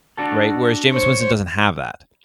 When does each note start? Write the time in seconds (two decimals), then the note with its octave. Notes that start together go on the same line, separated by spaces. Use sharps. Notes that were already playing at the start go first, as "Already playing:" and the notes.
0.17 D4 F#4 A4
0.92 C5 C#5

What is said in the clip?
right? Whereas Jameis Winston doesn't have that.